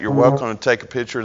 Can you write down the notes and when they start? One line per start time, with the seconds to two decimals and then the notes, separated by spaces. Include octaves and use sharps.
0.08 C#3
0.24 C#3